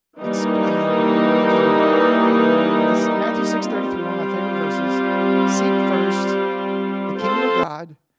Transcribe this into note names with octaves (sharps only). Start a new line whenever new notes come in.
E3 G3 A#3 D#4
G3 C4 F4
C4 F4 A4 C5